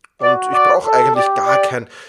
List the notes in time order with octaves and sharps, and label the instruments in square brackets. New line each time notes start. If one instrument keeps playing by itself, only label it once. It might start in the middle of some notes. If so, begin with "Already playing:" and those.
[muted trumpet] F#4 [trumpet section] D5
[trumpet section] D5
[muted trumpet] A4
[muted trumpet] G4 [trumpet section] D5
[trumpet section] D5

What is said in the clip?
Und ich brauche eigentlich gar kein